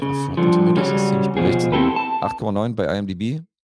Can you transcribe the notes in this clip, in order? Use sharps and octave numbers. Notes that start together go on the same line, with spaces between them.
C#3
G2 A#2 D3 F3
C#3 F#3 G3 C#4
B2 F3 G#4
C4 E4 G4 A4 B4
A5